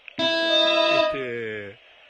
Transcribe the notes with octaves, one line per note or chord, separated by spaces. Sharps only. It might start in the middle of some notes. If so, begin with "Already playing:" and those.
E4
D#5